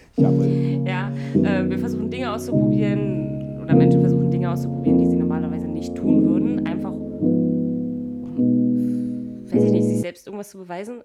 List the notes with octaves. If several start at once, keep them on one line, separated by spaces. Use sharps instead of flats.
C#3 F3 A#3
F#2 D#3 F#3 B3 F#4
C#2 B2 G#3 D#4
F2 C#3 F3 A#3
F2 F3 A#3
F2 D#3 G#3 B3 D#4
G#2 F3 B3
B2 G#3 B3 D#4
A#2 G#3 D#4 G#4 B4